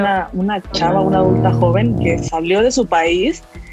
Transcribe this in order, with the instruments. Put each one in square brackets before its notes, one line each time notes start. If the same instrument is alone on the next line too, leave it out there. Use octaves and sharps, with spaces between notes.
[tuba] D#2
[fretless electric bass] A#2 B3
[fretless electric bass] F1 [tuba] A#1